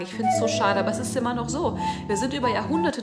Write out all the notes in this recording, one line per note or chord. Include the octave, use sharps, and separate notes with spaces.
A2 A3
F#5
G#2 G#3 E5
D5
B2 B3 E5
A2 A3
F#2 F#3
E2 E3
D2 D3
E2 E3
F#2 F#3
A5
A5
G#2 G#3 B5
F#2 F#3
A5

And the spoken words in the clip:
ich finde es so schade, aber es ist immer noch so. Wir sind über Jahrhunderte